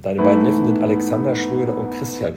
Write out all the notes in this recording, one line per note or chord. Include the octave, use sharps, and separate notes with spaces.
G#2 E3 A3 B3 E4 B4